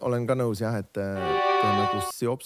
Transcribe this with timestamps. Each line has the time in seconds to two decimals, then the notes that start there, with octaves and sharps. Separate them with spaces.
1.18 F#4 G4 D5